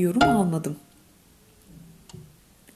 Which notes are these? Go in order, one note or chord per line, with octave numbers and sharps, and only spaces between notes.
G#4 F5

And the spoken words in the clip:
yorum almadım.